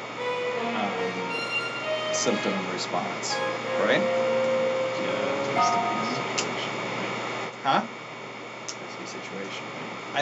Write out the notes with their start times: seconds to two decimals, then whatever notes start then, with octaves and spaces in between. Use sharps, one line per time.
0.19 B4
0.55 A#3
0.96 A#4
1.31 F6
1.83 D#5
2.27 G#4
3.30 A#4 C5 G#5
3.64 A#3 C5
5.07 G#2 C#3
5.56 F5 F#5 A#5 D#6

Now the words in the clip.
um, symptom and response. Right? Yeah, it has to be a situation, right? Huh? It has a situation, right?